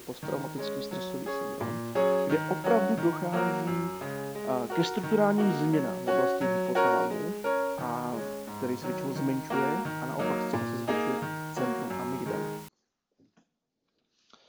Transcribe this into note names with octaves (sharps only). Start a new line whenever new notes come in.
D#3
G#3 C#4
F#3
C#4 G#4 C#5
A#2
F#3 C#4 G#4 C#5
D#3
F#3 C#4 F#4
D#3
F#3 A#3 F#4 A#4
F#2
C#3 G#3
G#3
F#4 A#4
D#3
A#3 D#4 F#4
F#3
C#4 F#4 C#5
F#3
C#4 F#4 A#4 C#5
G#3
C#4 A#4 C#5
D#3
G#3
C#4
G#2
D#3 F#3
D#3
A#3 F#4 A#4
D#3
F#3 A#3 D#4
A#2
A#3 D#4 G#4
D#3
A#3 F#4 C#5
F#2
D#3 G#3